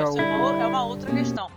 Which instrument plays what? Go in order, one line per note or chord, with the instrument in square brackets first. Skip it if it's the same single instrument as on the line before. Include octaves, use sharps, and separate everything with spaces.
[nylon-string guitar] G2 D3 G3 [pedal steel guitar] E4
[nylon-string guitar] B2 A#3 C#4 G4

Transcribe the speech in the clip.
É, Isso é, uma, é uma outra questão.